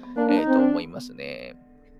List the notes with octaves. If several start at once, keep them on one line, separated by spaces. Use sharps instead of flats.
A#3 D4
D4
D#4
C4
D4